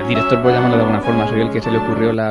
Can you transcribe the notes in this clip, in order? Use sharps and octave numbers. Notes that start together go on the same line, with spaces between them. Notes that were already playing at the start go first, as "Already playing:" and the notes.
Already playing: F#3 C#4
E5
F#3 B3 D4 F#5
G#3 C#4 G#5
F#3 A3 D4 A5